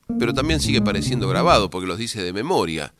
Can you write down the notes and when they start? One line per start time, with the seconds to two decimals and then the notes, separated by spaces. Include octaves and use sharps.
0.09 A#3
0.23 C#3
0.37 A#1
0.50 C#2
0.65 A2
0.78 G#3
0.92 D2
1.06 C3
1.21 C3
1.34 F3
1.50 C#2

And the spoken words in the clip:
pero también sigue pareciendo grabado porque los dice de memoria.